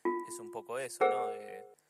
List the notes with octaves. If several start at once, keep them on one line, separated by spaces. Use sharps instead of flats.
F4
G#4 A#4 C5 F#5 E6